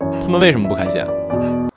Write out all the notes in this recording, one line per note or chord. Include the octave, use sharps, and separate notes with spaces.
F#2 E3 C#5
E5
D5
D5
E2 B2 D5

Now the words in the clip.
他们为什么不开心？